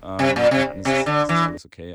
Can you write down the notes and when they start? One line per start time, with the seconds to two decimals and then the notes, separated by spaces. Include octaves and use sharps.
0.19 C3
0.36 A#2
0.51 C3
0.85 C3
1.06 D3
1.29 E3